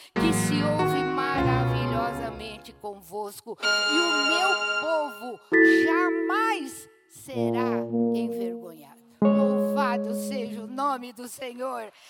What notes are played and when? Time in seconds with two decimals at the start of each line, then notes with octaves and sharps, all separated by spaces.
0.16 A1 F#3 G#3 A#3
0.79 D#3 F#4
1.35 C#2 B2 C#4 F4
3.61 G#3 F6
5.52 E4 F#4 A4 A6 B6
7.35 A#2
7.92 A#3
9.22 G#3 C#5